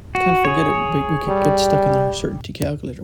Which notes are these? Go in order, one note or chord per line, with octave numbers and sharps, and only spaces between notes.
F#4
G#4 C#5
G3